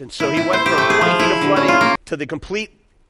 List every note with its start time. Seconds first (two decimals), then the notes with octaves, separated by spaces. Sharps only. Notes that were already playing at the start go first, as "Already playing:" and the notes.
0.20 E4
0.37 E4
0.53 C5
0.66 G4
0.78 A3
0.90 G#4
1.01 F3
1.19 E4
1.41 D3
1.56 C#4
1.68 F4
1.81 A#3